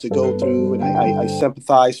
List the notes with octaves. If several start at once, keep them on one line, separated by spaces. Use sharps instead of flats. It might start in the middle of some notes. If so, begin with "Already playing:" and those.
G2 A4
B4
B3
C5
G3
D3 G5
G5
G2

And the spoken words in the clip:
to go through, and I, I I sympathize